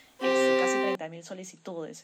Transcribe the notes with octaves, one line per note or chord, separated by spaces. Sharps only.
C4 G4